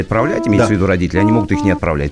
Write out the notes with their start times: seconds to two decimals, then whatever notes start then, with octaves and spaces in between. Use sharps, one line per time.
0.16 E4
1.16 D#4
1.53 D4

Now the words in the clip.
отправлять, имеется Да. в виду родители, они могут их не отправлять.